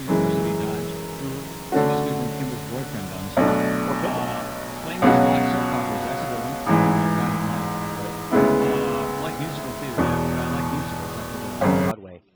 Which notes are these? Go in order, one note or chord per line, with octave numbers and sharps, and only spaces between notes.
F#2 E3 G#3
D3 A3 C#4 F#4
B1 B2 A3 D4
C#2 B2 F#3 C#4 F#4
A1 G#2 E3
D2 C#3 G#3 B3 E4
E1 E2 B2
G#1 F#2 C#3